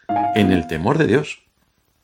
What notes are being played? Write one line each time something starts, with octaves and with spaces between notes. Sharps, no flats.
G#2 F5
G#5
F5
E3 B3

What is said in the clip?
en el temor de Dios.